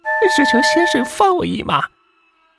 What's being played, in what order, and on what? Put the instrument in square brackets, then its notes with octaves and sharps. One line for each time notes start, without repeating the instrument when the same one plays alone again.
[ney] D#5 [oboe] A5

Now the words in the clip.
只求先生放我一马。”